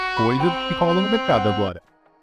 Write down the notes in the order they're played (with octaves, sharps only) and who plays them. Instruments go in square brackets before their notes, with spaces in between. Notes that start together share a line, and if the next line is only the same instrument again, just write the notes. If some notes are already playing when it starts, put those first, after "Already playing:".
Already playing: [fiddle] F#4
[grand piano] B5
[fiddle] C4 [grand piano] G5
[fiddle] C4
[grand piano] F#5